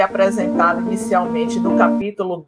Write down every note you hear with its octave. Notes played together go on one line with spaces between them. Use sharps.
A#3
A#3
A#3 D4
D4
C4 E4
A#3
A3
A#3
A#3
A#3
E4
A#3 D4